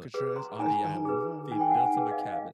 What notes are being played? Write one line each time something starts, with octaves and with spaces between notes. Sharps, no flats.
G#4 B4
A#5 C6
D#4 G#5 A#5
G#4 B4
D#4 G#5
G5
F#5 G#5
G#4 B4
D#5 F5
F5